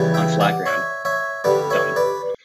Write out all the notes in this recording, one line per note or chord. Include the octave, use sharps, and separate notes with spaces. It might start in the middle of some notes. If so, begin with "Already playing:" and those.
Already playing: E2 C#3 E3 G3
E5 G5
D5 F#5
C#5 E5
C#5 E5
G2 D3 G3 B4 D5
C#5 E5
B4 D5